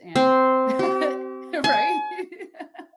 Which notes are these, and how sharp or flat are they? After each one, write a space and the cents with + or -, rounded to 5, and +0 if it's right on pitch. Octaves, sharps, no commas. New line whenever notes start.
C4 -5
G4 -40
G#5 +35